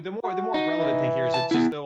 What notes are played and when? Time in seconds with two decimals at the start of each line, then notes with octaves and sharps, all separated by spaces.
0.24 F#4
0.54 D#4
0.79 E3
1.34 A5
1.51 B3 E4